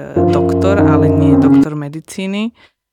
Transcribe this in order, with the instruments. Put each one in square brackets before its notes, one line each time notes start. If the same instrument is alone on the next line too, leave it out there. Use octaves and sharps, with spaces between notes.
[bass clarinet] F#2 [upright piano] F3 F4
[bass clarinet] G2
F#2
[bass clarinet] F#2 [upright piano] D#3 D#4
[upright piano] C#4
C4
C#3 C#4